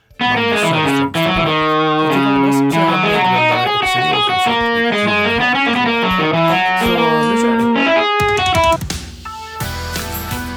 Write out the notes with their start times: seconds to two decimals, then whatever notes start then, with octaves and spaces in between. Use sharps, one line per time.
0.21 B3
0.37 A#3
0.52 G#3
0.63 E3
0.73 D#3
0.84 C#3
1.15 E3
1.26 F#3
1.36 E3
1.46 D#3
2.10 C#3
2.73 E3
2.87 F#3
3.03 G#3
3.14 F#3
3.25 F#3
3.36 D#4
3.51 F#4
3.67 G#4
3.83 F#4
3.99 F#4
4.14 G#4
4.30 F#4
4.46 A#3
4.92 G#3
5.08 G#3
5.24 A#3
5.40 B3
5.55 C#4
5.66 A#3
5.76 B3
5.86 A#3
6.03 F#3
6.18 D#3
6.33 E3
6.50 F#3
6.81 A#3
6.97 A#3
7.76 C#4
7.86 E4
7.96 G#4
8.39 F#4
8.55 E4